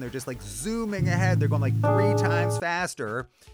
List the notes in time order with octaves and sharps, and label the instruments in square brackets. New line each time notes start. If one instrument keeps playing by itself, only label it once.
[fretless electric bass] A2 C#3 E3
[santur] D4 G#4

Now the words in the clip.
they're just like zooming ahead. They're going like three times faster.